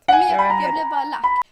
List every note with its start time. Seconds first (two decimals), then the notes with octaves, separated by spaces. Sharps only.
0.08 F#5
0.13 G#5
0.39 B5
0.50 A#5
1.24 B5